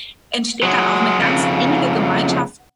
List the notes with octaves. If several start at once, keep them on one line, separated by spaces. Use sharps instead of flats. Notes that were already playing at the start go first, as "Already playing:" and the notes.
F#3 G#3
F2 C#3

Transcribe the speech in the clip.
entsteht dann auch eine ganz innige Gemeinschaft,